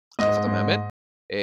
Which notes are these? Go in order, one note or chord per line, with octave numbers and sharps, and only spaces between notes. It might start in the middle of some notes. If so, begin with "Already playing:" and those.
G#2 D#5
G#2